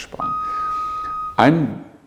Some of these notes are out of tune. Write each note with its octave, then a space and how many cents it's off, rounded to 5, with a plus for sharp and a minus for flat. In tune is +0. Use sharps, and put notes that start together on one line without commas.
D#6 +10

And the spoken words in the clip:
sparen. Ein